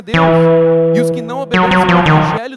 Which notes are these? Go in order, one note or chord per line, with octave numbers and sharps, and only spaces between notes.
E3
F#3
F#3
F3
D#3